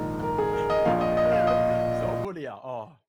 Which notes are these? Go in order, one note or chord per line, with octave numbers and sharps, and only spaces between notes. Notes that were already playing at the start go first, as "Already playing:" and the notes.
Already playing: A#1 G#2 D#3 A#4
A#4
G#4
A#4
D#5
A#1 A#2 F3 F5
D#5
D#5
F5
D#5